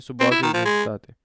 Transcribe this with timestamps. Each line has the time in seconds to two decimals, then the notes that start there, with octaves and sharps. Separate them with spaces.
0.20 C4
0.31 E4
0.42 D#3
0.54 F3
0.65 G#3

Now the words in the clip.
sub o altă identitate.